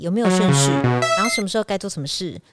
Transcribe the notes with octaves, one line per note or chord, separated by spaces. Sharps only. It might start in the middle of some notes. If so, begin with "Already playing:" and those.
F#3
C#3
B2
E5
C7